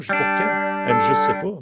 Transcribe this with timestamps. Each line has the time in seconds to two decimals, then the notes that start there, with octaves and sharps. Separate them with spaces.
0.09 G3 D4
0.89 A4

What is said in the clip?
Je dis pour quand? Elle me dit je ne sais pas.